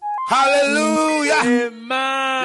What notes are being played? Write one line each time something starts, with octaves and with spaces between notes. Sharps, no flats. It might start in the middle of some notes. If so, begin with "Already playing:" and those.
G#5
C6
G5
A3
D#6
B6
A4
B3